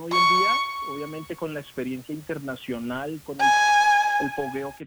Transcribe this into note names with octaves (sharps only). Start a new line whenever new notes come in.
C#6
G#5